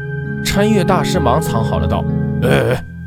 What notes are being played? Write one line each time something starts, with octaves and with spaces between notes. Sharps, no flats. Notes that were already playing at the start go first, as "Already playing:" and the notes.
Already playing: C#3 G#4
E3 G#3 C#4
C#3 G#4
F#4
E3 G#3 C#4
G#4
E2 G#4
A4
C#3 E3 G#3 B3 B4
C#5
E2
C#3 E3 G#3 B3